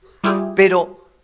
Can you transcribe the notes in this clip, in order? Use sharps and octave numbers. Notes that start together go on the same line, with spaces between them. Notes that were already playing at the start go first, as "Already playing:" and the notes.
G3 E4 F4 G4 G#4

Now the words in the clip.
pero